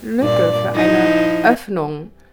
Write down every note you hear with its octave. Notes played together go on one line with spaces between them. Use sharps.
G2 A#2 D5
F3 D#4 E4